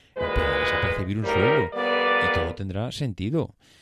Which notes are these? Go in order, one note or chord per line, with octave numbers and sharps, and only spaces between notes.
D2 A#2 D#3 G#3 B4
D2 A2 G3 A#4
F2 G3 A#3 B3 B4 D5